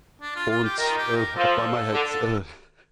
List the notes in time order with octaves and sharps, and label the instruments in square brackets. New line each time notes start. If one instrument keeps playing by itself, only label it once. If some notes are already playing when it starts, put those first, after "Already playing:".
[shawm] D4
F4
F4
G4
[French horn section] D#3 [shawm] A#4
[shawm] F4
G4
A#4
[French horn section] F3 [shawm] A4
[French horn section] D3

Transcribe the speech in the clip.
und äh, ein paar Mal halt äh,